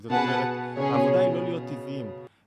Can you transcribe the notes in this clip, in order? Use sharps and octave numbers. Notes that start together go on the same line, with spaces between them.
B2 G#4 B4 F#5 A5
C#3 C#4 G#4 C#5
B2